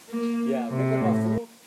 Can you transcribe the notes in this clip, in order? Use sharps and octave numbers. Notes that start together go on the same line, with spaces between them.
A#3
C3
A2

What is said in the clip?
Ya, oke kena flu,